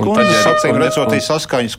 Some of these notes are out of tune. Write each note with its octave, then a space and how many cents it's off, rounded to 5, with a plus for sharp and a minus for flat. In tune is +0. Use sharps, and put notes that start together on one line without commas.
D#5 -30
D#5 +10